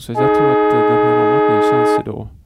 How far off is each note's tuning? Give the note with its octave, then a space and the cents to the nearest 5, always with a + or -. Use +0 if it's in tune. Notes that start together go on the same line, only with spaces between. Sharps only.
D#4 +0 G#4 +25